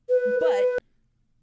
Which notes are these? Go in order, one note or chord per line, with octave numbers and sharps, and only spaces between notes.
B4
B4